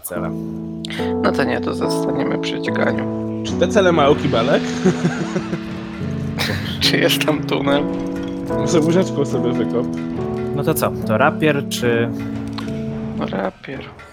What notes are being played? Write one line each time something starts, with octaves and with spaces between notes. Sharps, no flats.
E2 E3 A3 E4
F#2 F#3 B3 A4
E3 C#4 E4 A4
A2 A3 E4 B4
F#2 F#3 B3 F#4
E3 B3 A4
F#3 A3 E4
F#2 C#3 E3 A3
C#3 E3 C#4
F#3 C#4 E4 B4
B2 A3 E4 B4
E3 B3 E4
E2 B2 A3 F#4
A2 F#3 A3
A2 A3 C#4
E2 C#3 A3